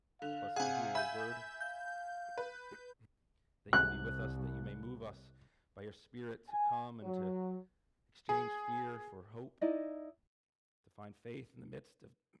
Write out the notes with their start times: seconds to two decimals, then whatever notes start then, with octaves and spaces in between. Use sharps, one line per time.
0.22 D3 F5
0.56 C3 G#4 F#5 G#5
0.95 E5 G#5 B5 G6
1.61 F5 G6
2.38 B4
3.73 C2 F#6
6.49 G#5
7.02 F#3
8.29 G#4
9.61 D#4 E4 D5 D#5